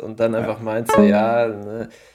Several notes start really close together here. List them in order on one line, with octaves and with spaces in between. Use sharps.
A4 C#5 G#3